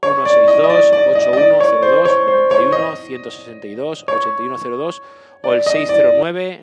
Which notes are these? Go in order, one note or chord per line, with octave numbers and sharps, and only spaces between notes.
C#5
D5
D#5
D#5
D5
D5
D#5
D#5
D5
C#5
C5
C#5
C5
C#5
D#5
C#5
D5
D#5
D5